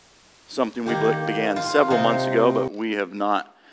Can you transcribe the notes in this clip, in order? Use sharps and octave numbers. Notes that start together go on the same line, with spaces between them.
D#3 A#3 G4
F4
C3 D#4 C6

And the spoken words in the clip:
something we began several months ago, but we have not